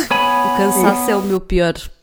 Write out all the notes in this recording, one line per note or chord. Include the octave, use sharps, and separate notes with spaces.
B3 C#5 G#5 B5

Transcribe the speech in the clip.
Mal... O cansaço Sim. é o meu pior